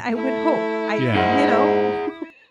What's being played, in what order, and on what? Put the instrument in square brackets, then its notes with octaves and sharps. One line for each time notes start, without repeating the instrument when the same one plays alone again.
[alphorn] A3 [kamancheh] E4
[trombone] G#2 [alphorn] G#3 [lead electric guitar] G#4 F#5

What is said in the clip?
I would hope. I, Yeah. you know,